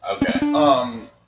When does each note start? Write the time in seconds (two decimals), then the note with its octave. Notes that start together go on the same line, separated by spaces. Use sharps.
0.22 C#4
0.28 A#3
0.35 C4
0.42 D4